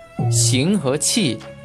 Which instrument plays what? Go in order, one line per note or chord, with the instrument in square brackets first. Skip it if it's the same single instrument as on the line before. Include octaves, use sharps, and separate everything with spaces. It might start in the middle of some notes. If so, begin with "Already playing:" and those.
[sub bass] A#2